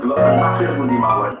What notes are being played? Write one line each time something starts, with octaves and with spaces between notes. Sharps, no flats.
A#2 F#3 A#3 D#5
F5
F#5
A#5
B5
D6